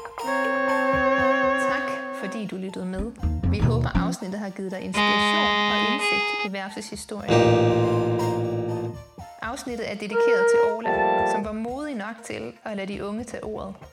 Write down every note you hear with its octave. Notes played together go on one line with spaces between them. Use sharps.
C4 C#5
C#4
D#2
F2 F3
D#2 B2
F3 C#4
G#3
G#4
A1 A#2 D#4 G4
A#4
F3 G3 A3 A#3 A5